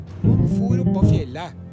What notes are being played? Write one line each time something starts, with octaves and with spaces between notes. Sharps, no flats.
A1 G2 A#2
A1 C#3 F3
G3
A#2 F3
G3
E1 G#2 D#3 G#3